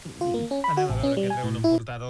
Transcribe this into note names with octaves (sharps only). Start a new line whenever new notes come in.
F4
A#3
C#4
B5
F#4
A1
C#4
G3
G#5
A2
E4